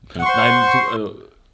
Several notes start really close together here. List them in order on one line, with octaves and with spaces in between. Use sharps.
F#5 C#6 C6 C5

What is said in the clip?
Ja. Nein, so, also,